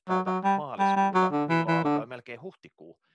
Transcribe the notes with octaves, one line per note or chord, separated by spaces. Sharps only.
F#3
F#3
G3
G3
G3
F#3
D3
E3
E3
D3